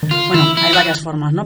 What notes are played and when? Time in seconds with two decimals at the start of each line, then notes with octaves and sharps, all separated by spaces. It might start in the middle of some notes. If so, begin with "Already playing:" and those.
0.03 D#3
0.11 D3 F4
0.34 D#3 E4
0.51 E3
0.57 F3 E4
0.73 F#4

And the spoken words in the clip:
bueno, hay varias formas, ¿no?